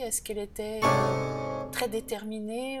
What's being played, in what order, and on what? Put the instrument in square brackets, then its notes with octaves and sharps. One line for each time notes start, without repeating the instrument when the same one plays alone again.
[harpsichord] G#2 C#4 C#6 [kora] C3 D4 A4